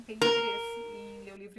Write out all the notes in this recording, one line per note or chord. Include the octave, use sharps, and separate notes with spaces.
A#4